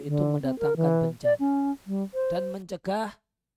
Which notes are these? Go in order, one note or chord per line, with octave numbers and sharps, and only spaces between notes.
D3
C4
A#4
E3
D5
C#4
G3
C5